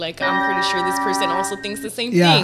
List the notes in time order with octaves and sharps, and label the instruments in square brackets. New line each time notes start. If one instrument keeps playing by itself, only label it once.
[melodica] G3 G4 [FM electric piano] C#4 G6 A#6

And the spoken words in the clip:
Like I'm pretty sure this person also thinks the same Yeah.